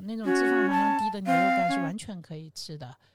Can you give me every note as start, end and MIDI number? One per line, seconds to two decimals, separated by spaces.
0.25 0.97 61
0.25 0.69 66
0.71 1.07 81
1.27 1.60 60
1.27 1.76 77
1.68 1.87 61